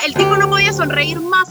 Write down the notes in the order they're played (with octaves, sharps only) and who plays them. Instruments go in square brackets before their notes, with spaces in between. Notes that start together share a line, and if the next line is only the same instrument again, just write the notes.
[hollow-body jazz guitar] D2 G4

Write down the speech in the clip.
el tipo no podía sonreír más